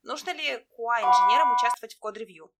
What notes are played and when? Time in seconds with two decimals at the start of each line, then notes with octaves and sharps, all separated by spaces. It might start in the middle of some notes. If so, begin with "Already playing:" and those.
1.03 F#5 B5 D6